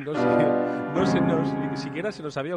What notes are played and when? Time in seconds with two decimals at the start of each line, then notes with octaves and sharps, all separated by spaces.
0.14 B2 G3 B3 D4 F4
0.96 D2 C3 F3 G#3 C#4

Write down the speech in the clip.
no se, no se nos, siquiera se nos había